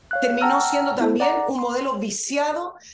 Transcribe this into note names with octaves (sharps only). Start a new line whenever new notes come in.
C#5 F5 F#6
F#5 G5 A5 A#5 E6 F6
B3 E4 A4 C5
D5 F#5 A#5 D6
C6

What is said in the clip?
terminó siendo también un modelo viciado